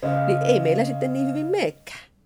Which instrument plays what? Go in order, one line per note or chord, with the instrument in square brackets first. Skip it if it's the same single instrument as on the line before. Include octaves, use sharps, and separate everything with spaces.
[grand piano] C#3 [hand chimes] C5 D#5 F5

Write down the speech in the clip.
niin ei meillä sitten niin hyvin meekään.